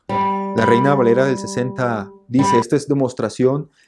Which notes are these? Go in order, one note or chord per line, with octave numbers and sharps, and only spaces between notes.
G3
G3
G3